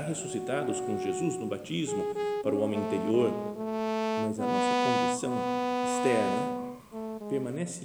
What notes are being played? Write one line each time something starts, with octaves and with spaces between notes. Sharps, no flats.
F#4
G#4
G#4
C#4
A3
G#3
A3
B3
B3
A3
G#3